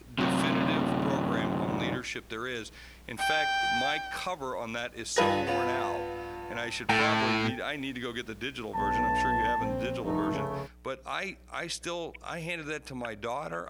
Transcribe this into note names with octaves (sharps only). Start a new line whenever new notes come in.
F#2 C3
G5
G2 G3 F4 G#4 B4 A#6
B3 F4
A2 A4 G5
B1 A5
A#1 C4
F1 A3 D#4
C#3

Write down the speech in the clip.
definitive program on leadership there is. In fact, my cover on that is so worn out, and I should probably need I need to go get the digital version. I'm sure you have a digital version, but I I still I handed that to my daughter.